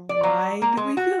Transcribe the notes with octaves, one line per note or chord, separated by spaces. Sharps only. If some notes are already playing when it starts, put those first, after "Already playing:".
D5
F#3
A#3
G#3
F#4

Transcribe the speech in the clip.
Why do we feel